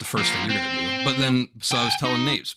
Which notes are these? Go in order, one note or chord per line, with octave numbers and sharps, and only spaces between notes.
F3 A#3
C4
G5 G#5
D#4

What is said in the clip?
the first thing you're going to do. But then, so I was telling Nates,